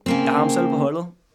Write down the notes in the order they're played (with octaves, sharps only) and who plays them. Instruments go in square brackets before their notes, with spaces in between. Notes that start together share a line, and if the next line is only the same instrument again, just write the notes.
[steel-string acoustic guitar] C#3 A#3 C4